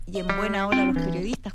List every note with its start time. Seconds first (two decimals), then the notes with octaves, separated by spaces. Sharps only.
0.15 D#5
0.29 G3 G4
0.72 C4 D4 F4 G5
0.96 E3